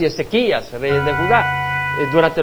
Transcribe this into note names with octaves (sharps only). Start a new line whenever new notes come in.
F2 C#3 B4 F#5 F6